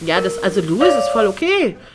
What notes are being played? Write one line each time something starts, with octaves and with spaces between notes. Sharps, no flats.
A#4
C#5 D5 F5 D6 F7